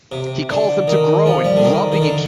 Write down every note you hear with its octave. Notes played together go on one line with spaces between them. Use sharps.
C3
D3
D#3
F3
G3
D3
D#3
D#3
D3